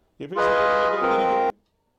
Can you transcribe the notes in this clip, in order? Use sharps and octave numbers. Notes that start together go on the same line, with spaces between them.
F4 G#4 B4 D#5
C4 F4 A#4